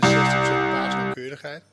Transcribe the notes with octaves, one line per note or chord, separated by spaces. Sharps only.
C2